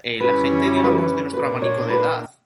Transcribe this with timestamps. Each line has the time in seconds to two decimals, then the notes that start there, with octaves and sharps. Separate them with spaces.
0.20 F#2 D3 G3 C#4 E4 B4
0.77 C#5
0.84 B4
0.91 A#4
0.98 B4
1.33 A#2 A#3 D4 B4
1.62 C#5
1.90 B4